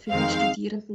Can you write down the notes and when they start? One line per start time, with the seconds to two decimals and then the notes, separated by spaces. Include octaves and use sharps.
0.10 F2 D#3 G#3 C4 F5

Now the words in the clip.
viel mit Studierenden